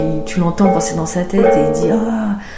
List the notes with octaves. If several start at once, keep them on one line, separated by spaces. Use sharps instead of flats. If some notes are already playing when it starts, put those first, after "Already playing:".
Already playing: A3 A#4 C#5 G5
A3 A#4 C#5 G5
A#3
A3 A#4 C#5 G5
A#3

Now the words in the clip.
tu l'entends penser dans sa tête, et il dit Ah,